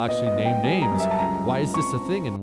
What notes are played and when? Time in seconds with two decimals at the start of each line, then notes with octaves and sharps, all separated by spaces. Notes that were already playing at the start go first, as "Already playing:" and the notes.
Already playing: A#2 A#3
0.08 B3 D#5
0.27 D#5
0.35 C2
0.45 G5
0.64 G3 G#5
0.82 A#5
0.91 F#2
1.00 E5
1.11 A5
1.19 C#2 A#5
1.47 C#2
1.74 C4 C#6
2.02 C4